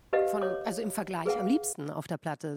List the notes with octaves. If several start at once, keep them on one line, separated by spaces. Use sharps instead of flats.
G4 B4 D#5 F5 F#5
C#5 D6
G#4 B4 F5 F#5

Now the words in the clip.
von, also im Vergleich am liebsten auf der Platte.